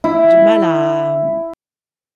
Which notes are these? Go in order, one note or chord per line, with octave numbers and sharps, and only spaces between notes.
E4